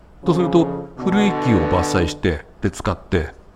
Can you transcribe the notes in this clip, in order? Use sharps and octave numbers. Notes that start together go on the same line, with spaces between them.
F2 C#3 F3
B2 D3 B3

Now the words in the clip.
とすると古い木を伐採してで使って